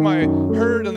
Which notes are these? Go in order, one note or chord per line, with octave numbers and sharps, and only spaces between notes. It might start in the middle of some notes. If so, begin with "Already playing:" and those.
Already playing: D#3
F#2
A3